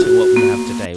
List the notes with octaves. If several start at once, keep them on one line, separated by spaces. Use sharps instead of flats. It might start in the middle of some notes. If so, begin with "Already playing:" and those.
Already playing: F#4
A#3